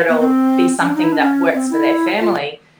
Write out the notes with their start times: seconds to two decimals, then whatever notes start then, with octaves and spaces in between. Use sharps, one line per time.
0.09 B3
0.21 C4
0.80 C#4
0.87 D4
0.95 D#4
1.04 E4
1.12 D4
1.20 C#4
1.54 C4
1.71 E4
2.21 F4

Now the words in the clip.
it'll be something that works for their family.